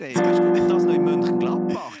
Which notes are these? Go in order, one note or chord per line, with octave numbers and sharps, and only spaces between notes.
F3 G3 B3 D4 F4